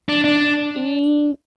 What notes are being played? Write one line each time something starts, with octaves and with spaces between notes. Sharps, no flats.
D4
D4